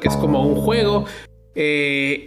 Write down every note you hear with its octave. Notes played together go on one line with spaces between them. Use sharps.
C#2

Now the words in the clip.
que es como un juego. Eh,